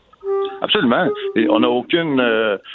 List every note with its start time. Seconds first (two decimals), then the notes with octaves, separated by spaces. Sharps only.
0.23 G4
1.04 G#4
1.21 G4
1.38 D#4
2.20 C#4